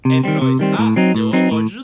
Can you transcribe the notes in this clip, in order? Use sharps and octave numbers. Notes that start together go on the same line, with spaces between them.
C3
D#3 G3 C4
C3
D#3 G3 C4
A2
F#3 C4 D#4
A2
F#3 C4 D#4
A2